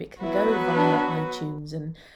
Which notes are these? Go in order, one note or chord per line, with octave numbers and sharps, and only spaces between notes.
F#3 B3 E4 F#4 B4
D4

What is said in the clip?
It can go via iTunes and